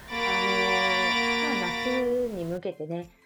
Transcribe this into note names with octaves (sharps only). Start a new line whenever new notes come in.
A#3 F#4 B5 A6 A#6 D7